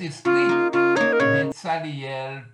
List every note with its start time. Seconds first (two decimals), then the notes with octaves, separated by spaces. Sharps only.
0.25 C#3 F4
0.49 A#3 D#4
0.73 C#3 F4
0.96 A#3 D#4 C#5
1.13 A#4
1.20 C#3 C#5